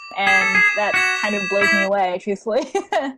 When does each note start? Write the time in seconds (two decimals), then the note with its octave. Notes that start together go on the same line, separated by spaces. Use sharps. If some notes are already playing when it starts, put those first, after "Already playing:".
Already playing: D6
0.27 G#4 D6 G#6 B6 E7
0.41 A4
0.55 G#4
0.94 F#4 D6 G#6 B6 E7
1.61 E4 D6 G#6 B6 E7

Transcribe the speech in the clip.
And that kind of blows me away, truthfully.